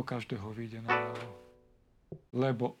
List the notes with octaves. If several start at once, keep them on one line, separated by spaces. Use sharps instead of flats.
B3 F#4 A4 B4 D5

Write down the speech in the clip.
každého vyjde na javo. Lebo